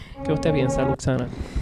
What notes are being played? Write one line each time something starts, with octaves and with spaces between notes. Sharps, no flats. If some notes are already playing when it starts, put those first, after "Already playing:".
F1 D#2 C#3 C#4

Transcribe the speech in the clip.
¿Qué usted piensa, Luxana?